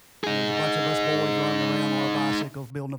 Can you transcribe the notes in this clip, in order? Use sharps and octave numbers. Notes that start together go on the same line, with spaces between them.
D#4 G#4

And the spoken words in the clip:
and there was a bunch of us boys running around on our bicycles, building a